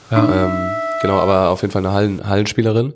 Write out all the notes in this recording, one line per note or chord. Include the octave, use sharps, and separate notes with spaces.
D4 D#4 E5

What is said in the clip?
Ja. Ähm, genau, aber auf jeden Fall eine Hallen, Hallenspielerin.